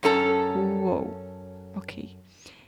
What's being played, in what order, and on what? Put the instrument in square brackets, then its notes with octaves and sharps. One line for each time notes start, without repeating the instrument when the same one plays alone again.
[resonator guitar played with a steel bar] F#2 C#4 A4 A#5